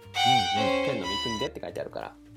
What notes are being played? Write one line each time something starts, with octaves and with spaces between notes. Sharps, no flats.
F#5 G5
C#4 C5
B5